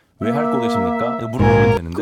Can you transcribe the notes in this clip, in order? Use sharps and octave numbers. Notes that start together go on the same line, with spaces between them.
A#3 E5
A#1 G#2 D3 A#3 F#4 A#4 G#5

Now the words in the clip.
왜 핥고 계십니까? 이거 물어보면 되는데 네.